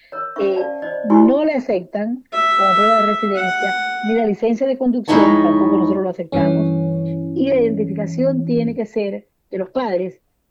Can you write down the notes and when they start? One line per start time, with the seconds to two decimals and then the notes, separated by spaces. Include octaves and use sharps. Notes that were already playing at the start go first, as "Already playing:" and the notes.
0.12 A#4 C#5
0.36 C#4 C5 E5 C#6
0.56 D5 F5 A5
0.82 C5 D5 D#5
1.10 E4 F#4 G4 G#5 C6 C#6
2.33 E5
3.35 F#5
5.08 F2 G#3 D#4 E4 C#5 A5
6.32 G2 E3 C#4